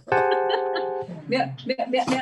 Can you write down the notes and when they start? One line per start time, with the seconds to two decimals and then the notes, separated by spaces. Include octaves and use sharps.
0.12 G4 G#4 C5 F#5 G#5 A5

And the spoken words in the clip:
me, me, me,